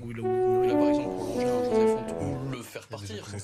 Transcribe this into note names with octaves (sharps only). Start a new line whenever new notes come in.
F#4
D4
F#2
B3
A3
E2